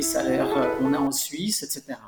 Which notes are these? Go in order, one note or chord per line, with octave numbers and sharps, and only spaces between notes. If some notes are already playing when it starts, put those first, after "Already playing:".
Already playing: E4
E4
F#4
G#4
A4
B4
B4
A4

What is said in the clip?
salaires euh, qu'on a en Suisse, etc.